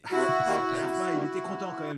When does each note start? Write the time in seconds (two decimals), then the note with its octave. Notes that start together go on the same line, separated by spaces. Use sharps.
0.12 C3 E4 F#4
0.46 D#3 G3 A#3
0.78 C3
1.12 D#3 G3 A#3
1.46 C3